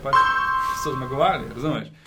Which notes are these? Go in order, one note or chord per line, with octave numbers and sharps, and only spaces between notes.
C6 C#6 E6 G6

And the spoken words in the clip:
pač so zmagovali, razumeš?